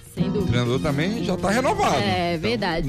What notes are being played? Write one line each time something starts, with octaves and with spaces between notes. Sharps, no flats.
D#1 E3 F#3 B3
F2
G1 F3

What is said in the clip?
Sem O dúvida. treinador também já tá renovado. É, verdade.